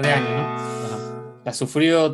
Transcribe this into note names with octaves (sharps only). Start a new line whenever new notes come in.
B2 A3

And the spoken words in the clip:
de años, ¿no? La sufrió